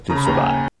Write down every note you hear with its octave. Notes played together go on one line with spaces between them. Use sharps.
C#3 A#5
B5
D#2 A#5
G#5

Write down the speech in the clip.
to survive,